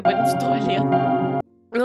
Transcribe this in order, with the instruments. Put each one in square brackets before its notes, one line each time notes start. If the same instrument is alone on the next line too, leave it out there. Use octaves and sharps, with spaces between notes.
[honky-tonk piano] F#3 F5 G5
C#3
F#3
C#3
F#3
C#3
F#3 F5 G5
C#3
F#3